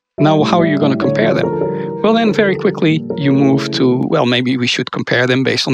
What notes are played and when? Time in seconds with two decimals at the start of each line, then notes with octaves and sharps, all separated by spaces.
0.18 G3 E5
0.39 A2
0.59 G3 E5
0.80 A2 E5
1.02 D3 C#5
1.22 F3 C#5
1.43 D3 A#4
1.52 A4
1.61 G3 A#4
1.85 E3
2.06 G3
2.26 D3 A#4
2.35 A4
2.44 F3 G4
2.53 A4
2.68 G3
2.89 A#2
3.10 F3 A#4
3.21 C#5
3.31 A3 G4
3.41 E4
3.52 C#3
3.73 E3